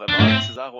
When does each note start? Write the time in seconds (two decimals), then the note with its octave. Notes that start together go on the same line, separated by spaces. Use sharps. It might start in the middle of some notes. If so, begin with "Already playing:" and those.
0.09 D4
0.18 A2 A#3
0.27 C4